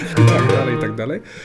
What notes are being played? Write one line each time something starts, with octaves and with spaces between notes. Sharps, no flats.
A#2
F3
C3
D#3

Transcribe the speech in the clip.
i tak Okej. dalej, i tak dalej.